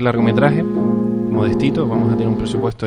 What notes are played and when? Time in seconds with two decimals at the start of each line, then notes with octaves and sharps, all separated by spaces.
0.15 A#2 F3 G#3
0.74 A#2 F3 G#3
1.34 C2 A#2 F3 G#3
1.93 C2 A#2 F3 G#3
2.54 C3 F3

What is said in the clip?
largometraje, modestito, vamos a tener un presupuesto